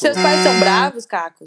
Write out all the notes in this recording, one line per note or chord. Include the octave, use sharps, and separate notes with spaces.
F#3 C5 F5